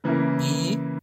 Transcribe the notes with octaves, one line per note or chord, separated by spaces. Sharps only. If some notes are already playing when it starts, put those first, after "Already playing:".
C#3 E3 A#3 E4 A#4